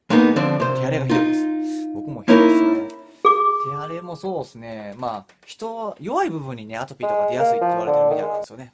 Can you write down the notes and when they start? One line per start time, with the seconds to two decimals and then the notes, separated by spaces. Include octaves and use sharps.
0.10 G#3 A#3 B3 D#4
0.36 D3 F3 C4 D4
0.60 C3 C5
1.09 D#4 F4
2.28 A#3 C#4 D#4 E4 A4 A#4
3.25 G#4 D6
7.03 G#3
7.40 A#3
7.61 F3
7.87 D3
8.11 D#3
8.22 G#3